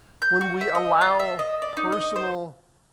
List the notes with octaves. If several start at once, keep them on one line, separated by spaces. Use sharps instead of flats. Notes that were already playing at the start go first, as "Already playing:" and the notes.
G6
F#4
E5
D#5
F4
E5
D#5
D5
D#4
D#5
C5